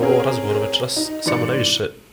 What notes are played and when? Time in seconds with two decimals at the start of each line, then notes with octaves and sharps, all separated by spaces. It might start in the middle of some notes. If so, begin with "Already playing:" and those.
0.01 C4 C#4 G#4 A#4
0.96 D#4
1.26 G#2 E3 D5 C#7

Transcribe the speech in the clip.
ovo razgovor večeras samo najviše